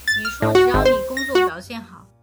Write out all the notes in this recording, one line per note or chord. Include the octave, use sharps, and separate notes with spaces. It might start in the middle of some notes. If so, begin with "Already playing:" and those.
A6
F6
A2
F#4
G#1
C5
A#6
F#4